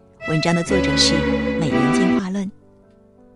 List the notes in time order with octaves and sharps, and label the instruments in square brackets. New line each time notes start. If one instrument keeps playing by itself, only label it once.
[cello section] E5
D2 C#4 B4
B2 B3 E4 G4